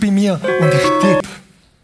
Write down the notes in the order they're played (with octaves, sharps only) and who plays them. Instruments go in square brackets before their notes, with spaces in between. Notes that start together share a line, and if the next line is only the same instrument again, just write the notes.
[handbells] F#4 C5
C#5 E6 B6
D#4 F4 C#6
C#5 D5 A5